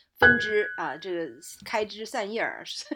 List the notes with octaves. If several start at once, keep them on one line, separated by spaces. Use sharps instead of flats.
F#6 G#6